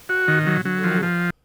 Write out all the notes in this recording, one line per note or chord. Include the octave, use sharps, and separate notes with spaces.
F#4
D#3
F#3
F#3
F3
F3